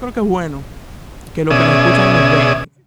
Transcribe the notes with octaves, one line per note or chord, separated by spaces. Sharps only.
B2 C#4 G#4 D5 E5 D#6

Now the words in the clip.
creo que es bueno que los que nos escuchan y nos ven